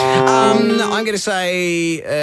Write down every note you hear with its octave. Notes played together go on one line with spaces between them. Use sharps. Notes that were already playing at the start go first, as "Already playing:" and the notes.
Already playing: C3 C4
G4
G#3
G4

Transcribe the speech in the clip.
Um, I'm going to say